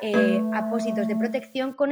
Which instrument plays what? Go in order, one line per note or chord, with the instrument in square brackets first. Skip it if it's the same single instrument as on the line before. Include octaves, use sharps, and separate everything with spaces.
[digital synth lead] A3 [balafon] B4